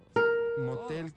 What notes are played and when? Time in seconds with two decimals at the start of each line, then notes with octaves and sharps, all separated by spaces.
0.16 A#4